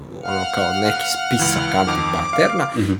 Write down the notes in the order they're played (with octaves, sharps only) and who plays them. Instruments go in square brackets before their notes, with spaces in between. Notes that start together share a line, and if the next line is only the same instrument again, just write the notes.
[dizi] F5 [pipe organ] F#5 F6
[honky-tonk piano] C#2 E3
[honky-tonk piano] F2 D#3 [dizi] D6
[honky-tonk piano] F5